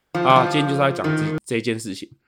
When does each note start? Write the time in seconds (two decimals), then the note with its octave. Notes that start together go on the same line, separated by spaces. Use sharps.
0.15 F3
0.30 G3
0.36 F3
1.04 D#3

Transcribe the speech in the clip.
啊？今天就是来讲这这件事情。